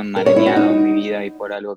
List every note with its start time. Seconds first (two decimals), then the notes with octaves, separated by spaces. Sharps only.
0.16 A#4
0.26 C#5
0.36 E4
0.46 F#4
0.56 D#4